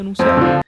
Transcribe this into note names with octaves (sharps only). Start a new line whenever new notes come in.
F2 C4
D3 F3